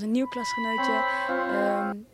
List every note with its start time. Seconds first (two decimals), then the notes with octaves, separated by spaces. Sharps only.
0.22 B5
0.78 C4 C5 C#5
1.28 C4 F4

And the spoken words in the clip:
een nieuw klasgenootje. Ehm,